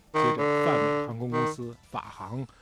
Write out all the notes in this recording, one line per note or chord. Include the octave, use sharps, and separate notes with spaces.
D#3
D3
D#3